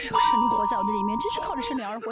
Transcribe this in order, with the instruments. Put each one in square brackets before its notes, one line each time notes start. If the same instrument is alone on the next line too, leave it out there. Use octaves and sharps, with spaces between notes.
[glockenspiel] A#5 B5 D6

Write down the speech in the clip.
圣灵活在我的里面，真是靠着圣灵而活。